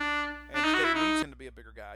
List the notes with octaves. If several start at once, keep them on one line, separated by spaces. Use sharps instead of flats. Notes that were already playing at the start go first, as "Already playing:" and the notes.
Already playing: D4
D4
D#4
F#4
E4
D#4